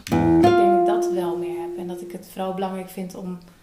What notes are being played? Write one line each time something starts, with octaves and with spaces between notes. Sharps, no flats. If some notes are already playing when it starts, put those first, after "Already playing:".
E2
F4 F5